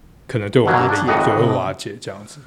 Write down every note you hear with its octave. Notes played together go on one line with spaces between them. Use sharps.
B2 F#3 A#3
D4
G#1 F2 A2 D#5 F#5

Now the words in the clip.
可能对我不利，所以会嗯瓦解这样子。